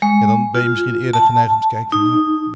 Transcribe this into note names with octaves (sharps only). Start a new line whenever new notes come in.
G#3
F4
A5
D#4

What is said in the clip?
ja, dan ben je misschien eerder geneigd om te kijken van, nou,